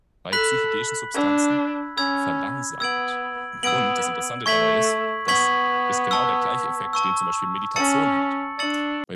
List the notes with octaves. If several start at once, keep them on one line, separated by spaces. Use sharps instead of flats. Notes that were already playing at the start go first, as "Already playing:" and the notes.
A4 B5 F#6 B6 F#7
D4 B5 E6 G#6
C#4 B5 E6 G#6
B3 E6 G#6 D7 F#7
B3 E6 G#6 D7 F#7
A3 C#6 G#6 B6 F#7
B3 C#6 G#6 B6 F#7
A5 C#6 E6
A5 C#6 E6
C#4 A5 E6 A6 C#7 F#7
D4 A5 E6 A6 C#7 F#7